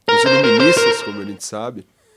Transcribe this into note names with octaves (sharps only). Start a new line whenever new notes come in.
A#4
C5
A#4
C5
A#4